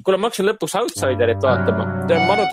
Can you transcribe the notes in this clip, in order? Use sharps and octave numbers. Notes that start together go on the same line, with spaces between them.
G2
G2 C3 F#3 G#5 F6 F#6
F#5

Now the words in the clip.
kuule, ma hakkasin lõpuks Outsiderit vaatama. ma arvan, et